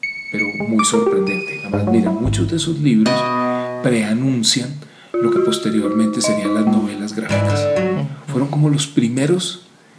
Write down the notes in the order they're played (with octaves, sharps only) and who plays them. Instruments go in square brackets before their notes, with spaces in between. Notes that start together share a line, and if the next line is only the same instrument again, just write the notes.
[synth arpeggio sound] C#7
C#7
G#3
D6
A#4
G4
D#7
G#2
F#3
E4
G#1
[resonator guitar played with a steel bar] B2 [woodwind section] B3 [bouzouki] D#5
[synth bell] F4
F#4
D#4
D#5
D#4
G#3
[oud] G#2 E3 D5
D3
F#3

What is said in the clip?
pero muy sorprendente. Además, mira, muchos de sus libros preanuncian lo que posteriormente serían las novelas gráficas. Fueron como los primeros